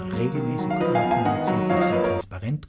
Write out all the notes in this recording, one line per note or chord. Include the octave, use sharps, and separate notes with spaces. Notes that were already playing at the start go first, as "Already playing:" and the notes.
Already playing: F#3
A#3
D#3
F#3
F5
F3 B4 D#5
F5 G#5
B3
F5 G#5
D#3 D#5 F#5
F#3
F3 C#5 F5
D#5
C#5 F5
A#3 B4 D#5
A#4 C#5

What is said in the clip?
regelmäßig kommuniziert, auch sehr transparent